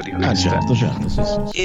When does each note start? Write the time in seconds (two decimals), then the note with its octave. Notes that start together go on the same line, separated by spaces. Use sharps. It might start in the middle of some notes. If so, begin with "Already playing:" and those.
Already playing: G5 G#5
0.12 F#2
0.33 F#2
0.44 A#5
0.55 A1 A5
0.76 A1
0.97 C#2
1.18 G#3